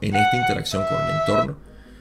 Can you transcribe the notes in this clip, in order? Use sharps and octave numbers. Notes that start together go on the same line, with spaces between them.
F#5
E5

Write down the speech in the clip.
en esta interacción con el entorno